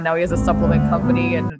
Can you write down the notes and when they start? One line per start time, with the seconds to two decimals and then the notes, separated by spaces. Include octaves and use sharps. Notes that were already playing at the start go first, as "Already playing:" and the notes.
0.24 G#1 D2 C4
0.56 D2 D3 A3
1.04 G#2 F#3 B3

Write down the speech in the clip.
Now he has a supplement company and